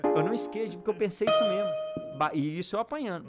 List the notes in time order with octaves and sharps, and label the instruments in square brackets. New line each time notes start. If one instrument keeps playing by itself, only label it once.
[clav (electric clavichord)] D4 F4 G#4
[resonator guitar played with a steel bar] D#5